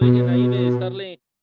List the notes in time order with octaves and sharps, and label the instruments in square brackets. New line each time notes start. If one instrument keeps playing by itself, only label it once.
[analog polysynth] B2